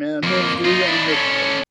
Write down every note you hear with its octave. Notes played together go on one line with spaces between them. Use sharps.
F2 A#3
D#4 F4
D4 E4
C#4 A4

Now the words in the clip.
mevzuyu anladım. Evet.